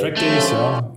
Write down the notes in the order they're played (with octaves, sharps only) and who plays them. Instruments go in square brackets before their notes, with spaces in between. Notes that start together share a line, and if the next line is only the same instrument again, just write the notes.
[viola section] D3 F3 C#4 G4 [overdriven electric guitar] A3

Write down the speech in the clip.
Track Days, ja.